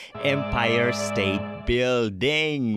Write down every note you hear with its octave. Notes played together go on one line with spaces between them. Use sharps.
G#2 D5 E5